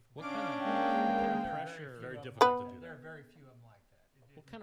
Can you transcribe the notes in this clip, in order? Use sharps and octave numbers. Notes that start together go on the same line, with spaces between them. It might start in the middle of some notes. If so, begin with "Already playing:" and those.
C#4 D4 F5 D6 D7
G#3 A#3 F5 G5
B3 B4